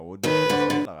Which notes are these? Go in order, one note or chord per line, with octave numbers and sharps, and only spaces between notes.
D#2 D#3 B4
D2 D3
D3